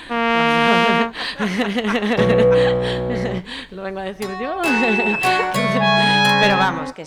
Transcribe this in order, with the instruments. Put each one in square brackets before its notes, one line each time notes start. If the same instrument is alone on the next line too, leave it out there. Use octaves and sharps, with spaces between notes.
[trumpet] A#3
[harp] B1
[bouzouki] F#4
[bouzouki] F#3 G#4 B4 [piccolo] E7
[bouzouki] F#3 D4 F#4 [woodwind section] F#5
[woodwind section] C#3 G3 [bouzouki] A3 C#5 [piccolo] C#6
[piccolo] G#5
[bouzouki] C4 C#4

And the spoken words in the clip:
Bueno, lo vengo a decir yo. Pero vamos, que